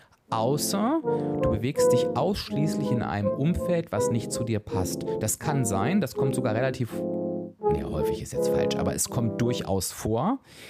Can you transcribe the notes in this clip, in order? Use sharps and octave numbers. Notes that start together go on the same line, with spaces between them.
A2 F3 A3 C4
G2 D3 F3 A#3 A#4
C5
G#1 G#2 F3 A#3 B4
G#1 G2 D#3 G#3
B4
A#1 A2 E3 A3 C5
C5
C2 C3 D#3 G#3 B3 B4
C5
F2 C#3 E3 A3 C4 A#4
A4
A1 A2 F#3 A#3 G#4
G4
C2 B2 G3 C4 G#4
G#2 F3 A3 C4
A2 F3 G#3 G#4
A4
C#2 C#3 F3 G#3 B4
G2 E3 G3
B4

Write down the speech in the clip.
außer du bewegst dich ausschließlich in einem Umfeld, was nicht zu dir passt. Das kann sein, das kommt sogar relativ Nee, häufig ist jetzt falsch, aber es kommt durchaus vor.